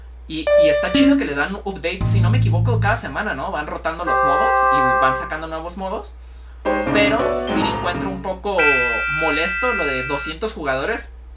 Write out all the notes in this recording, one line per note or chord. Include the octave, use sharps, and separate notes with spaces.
D5
C#4
A1
G4 C5
G#3 D#4 G4 C5 C#5
D1 C#3 D4 D#4
B3 F#4 C#5 D5 E5
F1 G#2 F#3 G#3 C4 G7
D1 A5 A#5 F7
C#3
F6 G6 B6 D7 E7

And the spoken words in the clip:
Y, y está chido que le dan updates, si no me equivoco, cada semana, ¿no? Van rotando los modos y van sacando nuevos modos. Pero sí encuentro un poco molesto lo de 200 jugadores.